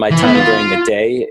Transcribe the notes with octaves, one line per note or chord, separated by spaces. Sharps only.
E3
B3
F4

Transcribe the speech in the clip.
my time during the day